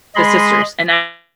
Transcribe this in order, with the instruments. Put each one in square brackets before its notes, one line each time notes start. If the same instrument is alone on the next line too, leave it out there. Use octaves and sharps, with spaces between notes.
[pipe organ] G#3 G#4 D#5 B5 C6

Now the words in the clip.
the sisters. And I,